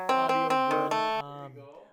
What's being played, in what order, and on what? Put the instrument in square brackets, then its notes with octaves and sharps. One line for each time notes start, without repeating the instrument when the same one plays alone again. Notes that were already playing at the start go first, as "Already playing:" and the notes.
Already playing: [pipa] F#3
C4
C4
C4
D#3
A3